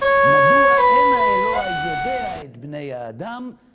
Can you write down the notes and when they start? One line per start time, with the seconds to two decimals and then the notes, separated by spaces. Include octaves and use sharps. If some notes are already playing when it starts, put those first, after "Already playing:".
0.02 C#5
0.78 B4
1.17 B4
1.55 F#5